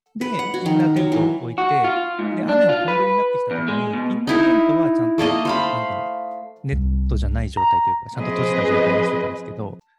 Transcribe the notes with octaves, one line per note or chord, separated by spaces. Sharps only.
B4
F#5
F#4
D#3
A#4
F#3
E3
F#4
F4
G#2
D4
F4
B4
E2
G#3
B2
D#4 E4 A#4
A3 A#3 A4 D#5
C5 F5 B5
C2
A#5
F3 C4 G#4 B4 D#5